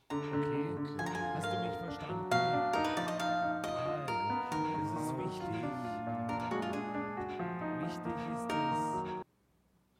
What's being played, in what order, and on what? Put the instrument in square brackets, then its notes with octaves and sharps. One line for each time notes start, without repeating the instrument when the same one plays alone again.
[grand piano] D3 [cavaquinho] A#5
[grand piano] D3
D3
D3
[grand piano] F3 [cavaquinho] G#5
[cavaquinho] A#5
G#5
[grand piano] F4
[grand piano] A#4 [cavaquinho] F5
[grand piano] A#4
D4
F#3
[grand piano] B2 [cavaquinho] F5
[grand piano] D4
[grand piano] D#4 [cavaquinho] A#4
[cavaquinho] B4
[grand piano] F3 [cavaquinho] D5
[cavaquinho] D#5
[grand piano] D#4 [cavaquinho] F5
[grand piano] D#4
[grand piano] F4 [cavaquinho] D#5
[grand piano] F4
[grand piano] F4 [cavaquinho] A#4
[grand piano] B3
[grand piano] D#3 [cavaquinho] A#4
[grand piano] D#3
D#3
F#3
F4
D4
F4
A#2
[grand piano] D4 [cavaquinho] A#4
[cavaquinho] A#4
[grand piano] G#3 [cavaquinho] F#4
[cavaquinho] F4
[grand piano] D4 [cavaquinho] G#4
[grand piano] D4
F#4
F3
D#4
F3
A#3
A#3
[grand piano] D#4 [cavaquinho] A#4
[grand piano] D#3
F#3